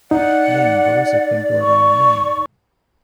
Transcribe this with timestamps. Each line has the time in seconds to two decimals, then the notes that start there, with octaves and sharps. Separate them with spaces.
0.11 D#4 D5 F#5
1.61 C#6